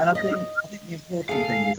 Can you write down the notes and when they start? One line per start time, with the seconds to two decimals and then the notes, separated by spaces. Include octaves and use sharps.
0.15 D#5
1.29 G#4 A4 F5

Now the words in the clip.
and I think I think the important thing is